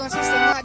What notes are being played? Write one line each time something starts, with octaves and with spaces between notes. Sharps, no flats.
B3 D4 G4 F#5